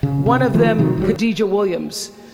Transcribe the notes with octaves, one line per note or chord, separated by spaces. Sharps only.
C#3
C3
D#3 F3 A3
C3 D#3 F#3
F#1 F#3 G3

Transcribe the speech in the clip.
One of them, Khadijah Williams,